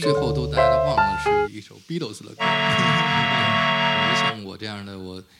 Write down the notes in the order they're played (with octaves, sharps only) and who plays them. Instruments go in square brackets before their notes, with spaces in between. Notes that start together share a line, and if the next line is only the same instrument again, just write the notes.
[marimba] A4 C#5 C6
D2 D3
[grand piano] C5 E5 [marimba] C#5 F5
[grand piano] A5 F6
G#4
[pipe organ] D3 F#3 A#3 E5 A#5 C#6